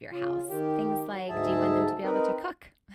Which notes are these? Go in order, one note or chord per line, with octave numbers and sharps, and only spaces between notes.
C#3 F4
D#3 G4
F#3
D2 G#2 G#4 E5 A5
C4 D#4 A#4 B4